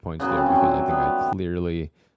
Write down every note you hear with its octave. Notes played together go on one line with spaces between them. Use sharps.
C#3 F#3 A#3 B3
C4
C#3 C#4
C4
A#2 F#3 A3
D3 G3 B3